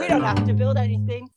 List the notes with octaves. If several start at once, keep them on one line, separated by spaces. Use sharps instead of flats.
D3
C3
G2
G#2